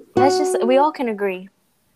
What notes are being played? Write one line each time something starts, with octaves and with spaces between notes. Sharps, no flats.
F#4